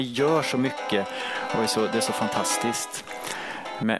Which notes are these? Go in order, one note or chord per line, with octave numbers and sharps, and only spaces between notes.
C3 G#3 B3 C4
D4
C4
D4
C3 G#3 B3 C4
B3
C4
B3
C3 G#3 B3 C4
B3 D4
B3
C4
C3 G#3 B3 C4
B3 D4
B3 D4
C4 E4
C3 G#3 B3 E4 G#4
C3 G#3 B3
C3 G#3 F4 A4